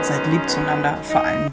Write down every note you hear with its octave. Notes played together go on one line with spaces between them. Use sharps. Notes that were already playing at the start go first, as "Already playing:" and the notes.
Already playing: F#2 D#3 G#3 B3 C#4 B4
B3 B4
D#4 D#5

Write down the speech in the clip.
seid lieb zueinander, vor allen